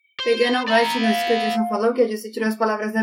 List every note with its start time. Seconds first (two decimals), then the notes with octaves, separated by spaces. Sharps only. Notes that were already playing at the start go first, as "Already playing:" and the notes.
0.20 C5
0.68 D5 A#5 B5
0.82 B3 E4
1.02 F5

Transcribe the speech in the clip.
Pegando um gancho nisso que o Edson falou, que o Edson tirou as palavras da